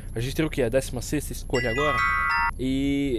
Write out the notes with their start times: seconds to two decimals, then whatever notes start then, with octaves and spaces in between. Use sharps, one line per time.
1.54 G#6 B6 F7
1.76 C#6 D#6 D#7
1.97 E6 F6 G6 B6 C#7
2.30 A#5 F6 A6